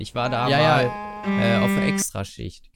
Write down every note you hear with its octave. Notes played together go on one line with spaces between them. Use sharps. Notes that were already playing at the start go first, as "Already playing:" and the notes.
G#3
G3